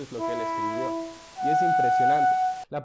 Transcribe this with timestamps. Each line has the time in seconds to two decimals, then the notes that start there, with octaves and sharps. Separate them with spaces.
0.20 E4
1.39 F#5